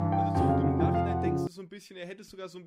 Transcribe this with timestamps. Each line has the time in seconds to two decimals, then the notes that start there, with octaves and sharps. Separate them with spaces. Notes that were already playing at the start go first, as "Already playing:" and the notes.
Already playing: G2 E3
0.12 G5
0.35 F2 C#3 F#3 G5
0.49 F5
0.64 F#5
0.79 F2 C3 F3 G5
0.94 F5
1.09 F#5
1.23 C#3 F3